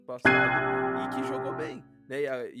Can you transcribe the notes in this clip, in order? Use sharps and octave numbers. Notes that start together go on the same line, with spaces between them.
A#1 C3 F#6 G#6 C7 D#7